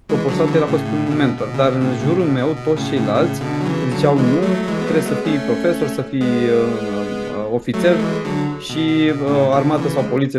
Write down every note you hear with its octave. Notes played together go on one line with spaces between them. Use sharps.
E3 G#3
D3 F#3
D3
C#3 E3
A2 C#3
A2
C#3
B2
B2
C#3
B2
A2 C#3
A2 C#3
B2
B2
B2
A2 C#3
A2 C#3
A2 C#3
B2 D3
F#3
C#3 E3
D3 F#3
E3 G#3
F#3 A3
F#3
E3 G#3
B3
F#3 A3
G#3 B3
A3 C#4
G#3 B3
F#3 A3
A3
E3 G#3
D3 F#3
B2
B2
B2
A2 C#3
B2 D3
C#3 E3
G#3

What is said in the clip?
propulsat, el a fost primul mentor, dar în jurul meu toți ceilalți ziceau nu, trebuie să fii profesor, să fii uh, uh, ofițer, și uh, armată sau poliție